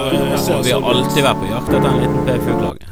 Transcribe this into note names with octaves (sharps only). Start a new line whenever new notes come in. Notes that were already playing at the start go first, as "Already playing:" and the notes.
C#3 F3 G#3
D3 F#3 A3 C#4
D2 D3 F3 G#3
D3 F3 A3 C#4 F4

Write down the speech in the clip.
ja, ja. Ja. vi har sånn alltid vært på jakt etter en liten PFU-klage.